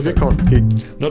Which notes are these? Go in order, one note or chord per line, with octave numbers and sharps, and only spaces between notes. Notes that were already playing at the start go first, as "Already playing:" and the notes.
D3
F3
D3
F3
B2
A2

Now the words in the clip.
dwie tak. kostki. No